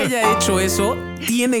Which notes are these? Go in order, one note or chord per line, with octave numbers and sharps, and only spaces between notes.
F2 F3 A#4 D5 A5 D6
F4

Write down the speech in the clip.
haya hecho eso, tiene